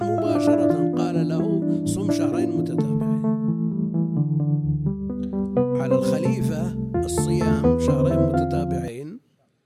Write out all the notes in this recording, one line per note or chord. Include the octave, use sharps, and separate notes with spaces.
A2 F4 F5
E4 E5
D4
D4 D5
D4
E4
E3 F4
B3
E3
G3 E4
D4
A2
D4 E4
B3 F4
E3
D3 A3 A4
A3
A3
E3
G3
E3
D3
D3
D2
G3
B3
G3
C3 B3 B4
G3
C4 C5
G3
C3 A3 A4
C2
C2
E2 F4
D3 A3 A4
E2 A3 A4
E2 B3 B4
D3 C4 C5
E2 E4 E5
C4 F4 F5
F3